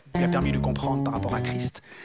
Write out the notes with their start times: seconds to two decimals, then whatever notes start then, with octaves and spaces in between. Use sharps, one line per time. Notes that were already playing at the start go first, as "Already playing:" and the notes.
0.15 F3
0.41 C#2
0.83 C#3
1.16 G2
1.31 B2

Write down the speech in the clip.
lui a, permis de comprendre par rapport à Christ.